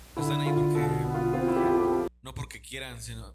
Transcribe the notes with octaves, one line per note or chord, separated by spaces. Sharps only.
D3 E4
D3 F4
B2 A4
B3
F4
C4 F4
E4
G4
F2 F4
G4
A4